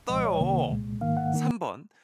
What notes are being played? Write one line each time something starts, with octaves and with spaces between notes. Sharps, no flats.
C2 A#2 F3 G#3 D#5
C#5
C#2 C3 D#3 A#3
C2 A#2 G#3
G#2 D#3 A#3 F5
F#5
D#3 A#3